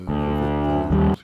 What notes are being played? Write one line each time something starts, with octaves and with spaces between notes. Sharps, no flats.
D2
D#2 G3